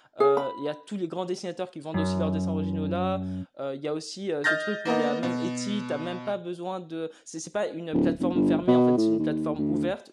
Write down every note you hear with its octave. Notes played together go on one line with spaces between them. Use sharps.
G#4
B5
F#2
D#5 F6 G6 A6 A#6
A#3 B3 A#4 D#5
B2
D1
F1
G1
B2
A2
D#2
D2